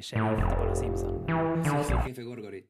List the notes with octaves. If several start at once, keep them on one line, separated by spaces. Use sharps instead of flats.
A2
F1
E3
D3
A#1